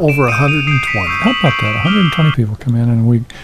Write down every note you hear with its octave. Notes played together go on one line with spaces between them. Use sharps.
D7 E7
D#6 G6 C#7 D#7
D#7 F7
D#6 G6 C7 D7
B6 C#7
C#6 E6 G6 C7
E7 F#7
C#6 E6 G6 C7 D7
D7 E7
D6 F6 F7 G7